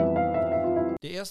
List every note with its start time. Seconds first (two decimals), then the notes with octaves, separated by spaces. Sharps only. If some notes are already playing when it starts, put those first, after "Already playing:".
Already playing: F2 E3 G3 B3 E5
0.16 F5
0.34 E5
0.52 E5
0.64 F4
0.76 E4